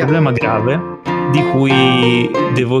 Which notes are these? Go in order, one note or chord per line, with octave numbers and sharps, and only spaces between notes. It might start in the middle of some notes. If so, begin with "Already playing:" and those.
Already playing: G2 F3
A#4
F2 D3 F3
F2 D3 F3
F4
A#2 F3 G4
A#4
D3 F3 C5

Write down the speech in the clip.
problema grave di cui devo